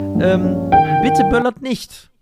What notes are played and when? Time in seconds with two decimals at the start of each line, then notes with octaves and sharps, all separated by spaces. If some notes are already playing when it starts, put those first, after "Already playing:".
Already playing: G2
0.15 A#1
0.44 C#4
0.72 D#3 G5
1.01 D#3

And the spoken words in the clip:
Ähm, bitte böllert nicht.